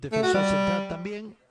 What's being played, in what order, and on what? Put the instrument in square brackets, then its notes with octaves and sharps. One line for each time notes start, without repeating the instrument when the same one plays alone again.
[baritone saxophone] A3
F#4
G3